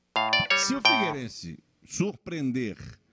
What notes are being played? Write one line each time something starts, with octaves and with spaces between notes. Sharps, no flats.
A2 F5
D5
G3 C#5
A2 G5